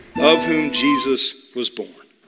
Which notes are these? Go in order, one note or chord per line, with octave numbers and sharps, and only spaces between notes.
B3 E4 B4 E5 A5
C6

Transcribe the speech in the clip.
of whom Jesus was born.